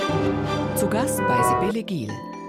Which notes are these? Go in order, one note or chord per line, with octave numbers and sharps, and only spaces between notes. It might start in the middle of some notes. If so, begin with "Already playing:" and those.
D2 G#2 D#3 G4
C5
G3 B4
C2 F#4 A#4 D#5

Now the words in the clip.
Zu Gast bei Sibylle Giel.